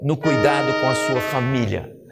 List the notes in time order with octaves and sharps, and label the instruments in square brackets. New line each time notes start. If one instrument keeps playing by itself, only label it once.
[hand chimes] D#4 G#4 [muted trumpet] A#4 [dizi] D#5
[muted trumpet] A3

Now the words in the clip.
no cuidado com a sua família.